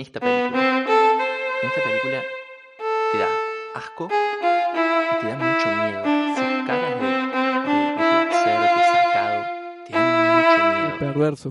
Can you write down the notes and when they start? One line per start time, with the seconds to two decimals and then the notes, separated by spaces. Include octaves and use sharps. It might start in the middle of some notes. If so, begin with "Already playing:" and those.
0.23 B3
0.55 C4
0.88 A4
1.20 C5
2.82 A4
4.11 G#4
4.43 F4
4.75 E4
5.40 E4
6.05 D4
6.37 C4
6.70 B3
7.01 C4
7.34 C4
7.66 D4
7.99 E4
8.31 F4
9.94 E4